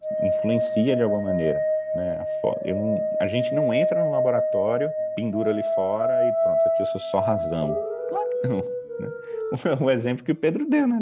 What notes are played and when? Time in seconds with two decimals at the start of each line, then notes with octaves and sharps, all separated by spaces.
0.02 D#5
2.51 C#5
2.60 D5
2.67 D#5
5.33 E5
7.63 G4
7.72 G#4
7.81 A4
7.90 A#4
7.98 B4
8.87 A#4
9.31 A4